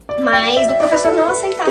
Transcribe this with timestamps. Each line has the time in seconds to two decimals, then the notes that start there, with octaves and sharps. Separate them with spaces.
0.09 D5
0.33 G5
0.57 E5
0.69 E5
0.80 D5
0.92 B4
1.05 A4
1.28 B4